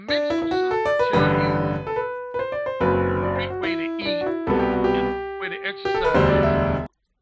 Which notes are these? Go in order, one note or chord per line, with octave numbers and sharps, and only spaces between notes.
D4
E4
E4
F#4
A4
D5
B4
A1 G2 D3 B4
A4
B4
B4
C5
D5
C5
F#1 F#2 F#3 C4 B4
D5
C5
F#4
E4
E4
D4
F#4
E4
C2 B2 G3 B3 A4
G4
F#4
G4
G4
A4
B4
E1 D2 D3 G3 C5
D5
E5